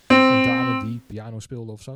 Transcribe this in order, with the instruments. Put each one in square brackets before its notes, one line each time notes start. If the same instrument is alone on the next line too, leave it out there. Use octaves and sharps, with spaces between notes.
[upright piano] C4